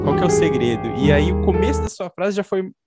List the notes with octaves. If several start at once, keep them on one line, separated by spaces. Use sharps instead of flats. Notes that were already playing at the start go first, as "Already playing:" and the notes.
Already playing: A1 G2 D#3 G#3 F#4
G4
G#4
D#2 D#3 G3
A4